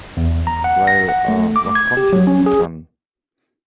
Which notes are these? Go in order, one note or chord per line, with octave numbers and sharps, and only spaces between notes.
E2
A#5
F#5
A#6
F#5
A3
D6
G#6
G4
F#3
C#4
G#4